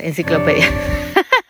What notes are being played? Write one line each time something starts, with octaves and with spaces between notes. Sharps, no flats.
F2 C3 E3 D4 C#5 D5